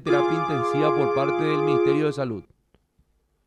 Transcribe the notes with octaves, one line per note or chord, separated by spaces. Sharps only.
F4 G#4 D6